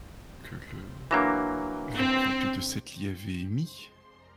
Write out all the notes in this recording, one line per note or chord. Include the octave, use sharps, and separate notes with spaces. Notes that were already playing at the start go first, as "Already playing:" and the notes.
E3 F#3 A#3 D4 A#6
C4